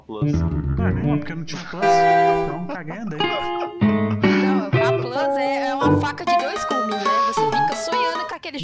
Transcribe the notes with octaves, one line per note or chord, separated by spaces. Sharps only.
D3
E2
D2
C#2
F#2
B1
D3
E3 G4 F5
F4 G#4
G#2 G#3 A3
G3 C#4 D4 F#4
B2 F4 G4 E5
C#4
G1 D3 D#3 D4 B4
F4
G5
D#5
D#5
G5
C#5
A4
G#5
E5
B4
D#5